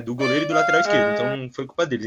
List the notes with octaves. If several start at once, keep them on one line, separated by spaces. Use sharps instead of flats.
D5
F5
G#3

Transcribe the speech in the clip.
Do goleiro e do lateral esquerdo. Então não foi culpa deles.